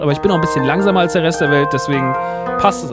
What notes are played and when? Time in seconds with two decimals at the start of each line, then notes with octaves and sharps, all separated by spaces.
0.10 D#3
0.28 C5
0.58 A5
0.79 F5
1.34 G5
1.46 C5
1.93 F3
2.14 A#4
2.46 B3